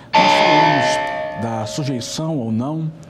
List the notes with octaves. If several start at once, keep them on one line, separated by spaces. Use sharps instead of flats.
C#5 D#5 A5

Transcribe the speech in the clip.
nós falamos da sujeição ou não